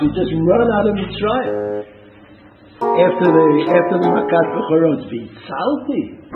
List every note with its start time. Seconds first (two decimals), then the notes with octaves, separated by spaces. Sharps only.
0.05 A1
1.46 G#2
2.81 A#3 F#4 G#4 A#4
3.25 E4 G4 A4
3.67 F4 A4 D5
4.03 D4 G#4 A4 F#5
4.38 B3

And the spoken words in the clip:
You just run out of Mitzrayim. After the after the Makat Bechorot, Vitzalti.